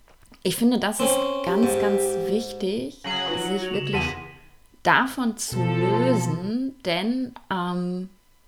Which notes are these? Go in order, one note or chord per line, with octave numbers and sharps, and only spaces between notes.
C4 C#4
G4
G#2
C#3 F#3 G#4 A#6 F#7
F#3 D#4 F4 B4
C#7
F#4 G#6 F7
C#3 E7
E2 F#5 A5 C6 B6 D#7
B2 F3 A4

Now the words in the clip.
ich finde, das ist ganz, ganz wichtig, sich wirklich davon zu lösen, denn ähm,